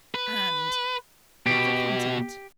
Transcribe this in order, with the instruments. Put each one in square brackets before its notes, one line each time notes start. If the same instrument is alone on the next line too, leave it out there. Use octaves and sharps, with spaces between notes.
[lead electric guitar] B4
[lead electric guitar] B2 [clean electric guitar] G4